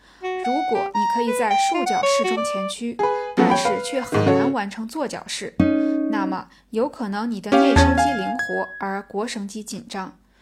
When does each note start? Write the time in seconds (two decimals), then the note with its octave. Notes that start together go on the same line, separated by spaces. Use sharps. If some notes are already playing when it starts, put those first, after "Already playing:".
0.23 F#4
0.44 F#5
0.75 G4
0.95 A#5
1.28 B4
1.50 G5
1.74 F4
1.86 F#5
2.03 C#5
2.24 F#4
2.37 D5
2.99 G#4 B4
3.37 F3 F#3 A3 B3 C#4 F#4
3.50 C#5 G5 B5
3.65 B4 F5
4.12 G#2 D#3
4.26 C#3 F#4 A4 C#5
5.59 C#4 D#4
7.52 C#4 G4 F5
7.76 E2 C#4 A5 G#6
7.98 F5 G#5
8.39 G#6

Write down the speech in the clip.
如果你可以在束脚式中前屈，但是却很难完成坐脚式，那么有可能你的内收肌灵活而腘绳肌紧张。